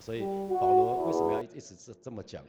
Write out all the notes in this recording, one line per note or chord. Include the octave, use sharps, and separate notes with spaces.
G3
F#4
E2